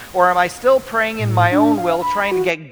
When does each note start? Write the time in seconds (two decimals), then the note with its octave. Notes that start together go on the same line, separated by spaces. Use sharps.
1.19 A2
1.51 D4
1.77 F5
2.01 B5
2.32 F#4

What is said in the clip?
Or am I still praying in my own will, trying to get